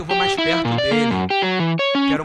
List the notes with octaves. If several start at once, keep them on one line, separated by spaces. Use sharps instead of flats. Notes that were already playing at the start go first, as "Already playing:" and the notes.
G4
E4
A#2
D5
A#3
F#2
G4
F#3
E3
C#5
C#4